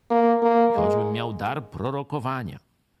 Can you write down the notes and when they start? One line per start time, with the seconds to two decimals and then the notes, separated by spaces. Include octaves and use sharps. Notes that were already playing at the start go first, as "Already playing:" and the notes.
0.11 A#3
0.43 A#3
0.76 G#3